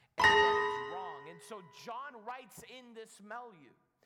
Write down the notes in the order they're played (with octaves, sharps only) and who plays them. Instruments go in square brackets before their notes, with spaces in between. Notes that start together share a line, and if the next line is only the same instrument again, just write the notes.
[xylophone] G#4 A5 C6 [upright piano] B5 A#6